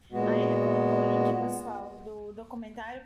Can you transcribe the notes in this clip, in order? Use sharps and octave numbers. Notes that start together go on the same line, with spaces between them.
A#2 G#3 B3 F#4